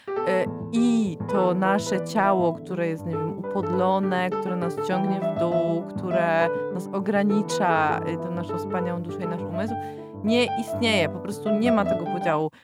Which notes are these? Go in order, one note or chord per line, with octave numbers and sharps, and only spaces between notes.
G4
B2 A4
A3
E2
E2
B2 G4
A3
E2
E2
B4
E3 A4
B3
E4 B4
E2
B4
E3 D5
B3
E4 E5
E2
D3
G3
D4
G2
D3 A4
G3
D4 B4
G2
A4
G3 B4
D4
D3 G4
D3
G3 A4
D4 A4
D3 G4
D3 A4
E3 G5
G3 G5
D4 E5
E2 E5
E3 E5
G3
D4
E2
G3 E5
D4
D3 B4
D3
G3
D4
D3
D3
E3 A4
B3
B4
E4
A4
G2
E3 A4
B3
E4
G2
D3 A4
G3
A4
G2 B4
G2
D3 G4
G3 A4
G2 B4
G2 E5
D3 G5
A3
E4
G2
D3 E5
A3
G5
E4
E5
G2
G3 E5
B3
D4
D3
G3 E5
B3 E5
D4
E5
D3
G3 G5
D4 G5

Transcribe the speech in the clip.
e, i to nasze ciało, które jest, nie wiem, upodlone, które nas ciągnie w dół, które nas ogranicza, y, tę naszą wspaniałą duszę i nasz umysł, nie istnieje. Po prostu nie ma Mhm. tego podziału.